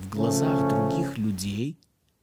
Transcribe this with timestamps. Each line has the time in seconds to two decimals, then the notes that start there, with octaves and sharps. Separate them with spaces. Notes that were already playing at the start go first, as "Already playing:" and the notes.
0.15 C#3 F3 A3 C#4